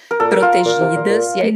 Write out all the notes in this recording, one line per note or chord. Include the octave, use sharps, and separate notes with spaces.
A#4
A#2 A4
A#4
F4
A#2
C3
A#2
A#2